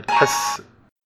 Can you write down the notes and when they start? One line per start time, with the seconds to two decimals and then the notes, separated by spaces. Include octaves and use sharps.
0.08 G#5
0.12 A#5
0.16 C#6